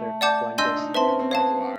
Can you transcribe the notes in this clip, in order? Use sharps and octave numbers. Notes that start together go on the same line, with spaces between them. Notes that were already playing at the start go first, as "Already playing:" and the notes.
Already playing: A3
D5 F#5 A5 D6 G6
D4 D#5 G#5 C6 E6 G6
D#4
C4 B4 E5 A5 C6
C#4
C4
B3 C#5 F5 A5